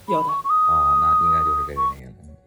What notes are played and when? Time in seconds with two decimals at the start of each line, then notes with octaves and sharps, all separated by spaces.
0.08 B5
0.29 C#6
0.44 C#6
0.50 D#6
1.77 C#6